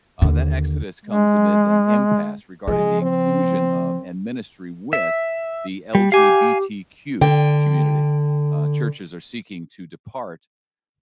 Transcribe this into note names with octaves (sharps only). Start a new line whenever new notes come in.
D#2 D3
G#3
C#3 F3 G#3
C4
E5
G3
G4 F5 G#5
D3 G5